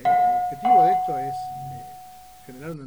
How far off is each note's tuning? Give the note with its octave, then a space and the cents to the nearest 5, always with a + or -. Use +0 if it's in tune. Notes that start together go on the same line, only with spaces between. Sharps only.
F#5 -45
F#5 -5